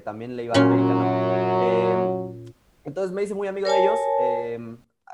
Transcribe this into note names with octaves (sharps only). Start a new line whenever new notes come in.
F#2 A#2 F#3 C#4
A#4 C#5 G#5 A5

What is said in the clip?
también le iba a la América, ¿no? Em, entonces me hice muy amigo de ellos. Em,